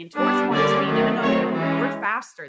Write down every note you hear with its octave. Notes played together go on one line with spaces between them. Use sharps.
G3 B3 D4
D3 G3 A#3 C#4 D5
D#3 F#3 A3
D#3 F#3 A3 C4 C#5
E3 G#3 C#4